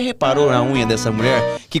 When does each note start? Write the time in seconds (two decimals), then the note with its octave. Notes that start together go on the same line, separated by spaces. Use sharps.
0.23 F2 C#4 D4 F#5
0.74 B1 B3 B4
1.18 D#4 A#4 D5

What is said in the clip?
reparou na unha dessa mulher que